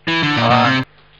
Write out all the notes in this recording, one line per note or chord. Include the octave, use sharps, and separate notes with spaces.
E3
D3
A#2
A#2
C3